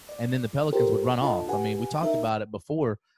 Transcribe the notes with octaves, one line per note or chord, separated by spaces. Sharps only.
D5
F4 G4 A4 A#4 C5 G5
D4 F4 A4 D#5 F#5 A5
G4 B4 F#5 G#5
D#4 A#4 E5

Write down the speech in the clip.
and then the Pelicans would run off. I mean, we talked about it before.